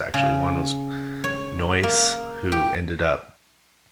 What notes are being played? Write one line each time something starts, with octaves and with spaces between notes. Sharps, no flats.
C#3
C#5
A#3
G4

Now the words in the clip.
Actually, one was Noyce, who ended up